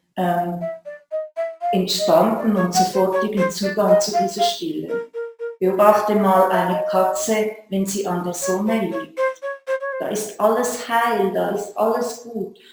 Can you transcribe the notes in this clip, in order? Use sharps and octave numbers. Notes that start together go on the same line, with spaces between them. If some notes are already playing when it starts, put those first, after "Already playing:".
F5
E5
D5
D#5
E5
F5
D#5
D5
C#5
F#5
C5
C#5
C5
D5
D#5
F5
F5
A#4
A#4
A#4
C5
D5
E5
F5
E5
D#5
C#5
C5
C#5
C5
C#5
C5
C#5
C5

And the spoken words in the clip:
ähm, entspannten und sofortigen Zugang zu dieser Stille. Beobachte mal eine Katze, wenn sie an der Sonne liegt. Da ist alles heil, da ist alles gut.